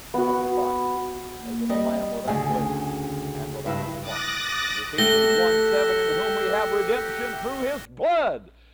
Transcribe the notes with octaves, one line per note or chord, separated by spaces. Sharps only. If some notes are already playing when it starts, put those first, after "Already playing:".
B3 F#4
A#3
G3 D#5
D2 C#3 G#4 G#5
G2 E4
D6 D#6 F#6 A6 A#6
A3 G4 E5 F#5 A#6 G7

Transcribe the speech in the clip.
of Christ, as of a lamb without blemish and without spot. In Ephesians 1 7, in whom we have redemption through his blood,